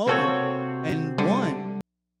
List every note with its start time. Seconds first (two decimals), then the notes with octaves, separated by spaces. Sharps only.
0.07 C3 A#3 C4 F#4 A4 C#5
1.18 D3 G3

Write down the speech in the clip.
over and won